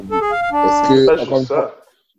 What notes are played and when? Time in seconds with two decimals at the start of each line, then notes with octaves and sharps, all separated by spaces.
0.11 A4
0.21 G#4
0.32 F5
0.42 F5
0.52 D4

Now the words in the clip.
vu. Est-ce que, pas une juste fois, ça.